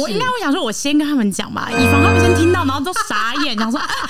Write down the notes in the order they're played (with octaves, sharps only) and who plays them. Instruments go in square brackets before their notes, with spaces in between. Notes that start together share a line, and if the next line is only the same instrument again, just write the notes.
[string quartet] F#2 D#6 G6 [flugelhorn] A#3